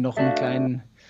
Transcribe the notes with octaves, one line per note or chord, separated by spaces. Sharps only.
A3 D4 F#4 E5
F5
E5